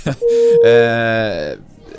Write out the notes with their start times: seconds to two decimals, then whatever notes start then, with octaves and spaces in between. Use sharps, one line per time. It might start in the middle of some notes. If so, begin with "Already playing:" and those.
0.23 A#4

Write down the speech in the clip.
eh,